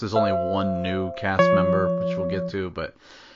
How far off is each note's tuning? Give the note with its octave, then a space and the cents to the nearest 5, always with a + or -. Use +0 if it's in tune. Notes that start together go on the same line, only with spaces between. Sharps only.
C5 +0 E5 +40
F3 -5 C#5 +15